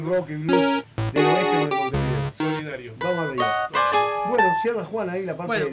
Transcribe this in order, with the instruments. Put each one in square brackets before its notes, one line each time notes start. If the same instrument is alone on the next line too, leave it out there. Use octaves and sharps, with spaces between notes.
[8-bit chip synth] C#4 A#4
A1
D4 F#4 G#4
G4
C#2
D#3
[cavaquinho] B4
C#5 D#5 F#5
B4 C5 D5 G#5
G#4 D5 G#5 A5
A5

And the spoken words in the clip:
buen rock y blues del oeste de Montevideo. Solidario. Vamos arriba. Vamos, Dios. Bueno, cierra Juan ahí la parte Bueno.